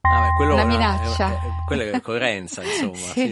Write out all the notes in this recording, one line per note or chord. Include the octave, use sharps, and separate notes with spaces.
E2 G5 C6 A#6